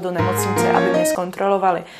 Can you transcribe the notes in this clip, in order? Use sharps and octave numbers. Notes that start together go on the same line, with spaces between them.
G#2 A#4
G#4
F3 A#3 A#4
C#4 C#5
D#4 D#5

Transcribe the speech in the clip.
do nemocnice, aby mě zkontrolovali,